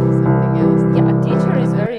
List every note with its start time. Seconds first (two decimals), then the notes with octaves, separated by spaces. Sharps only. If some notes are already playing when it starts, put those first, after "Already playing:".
Already playing: C2 C3 E3 G3
0.26 C2
0.60 C3 E3 G3
0.95 C2
1.30 C3 E3 G3